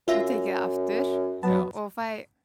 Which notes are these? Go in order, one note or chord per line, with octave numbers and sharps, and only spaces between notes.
F#2 F4 E5 A#6
F#3 B3 A5